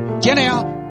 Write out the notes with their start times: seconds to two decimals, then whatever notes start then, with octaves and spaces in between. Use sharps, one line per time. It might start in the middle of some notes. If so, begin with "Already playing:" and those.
Already playing: A#2 G4
0.08 A3
0.23 C2 F4
0.38 F3 G4
0.53 D3 F4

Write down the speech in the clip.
简单呀，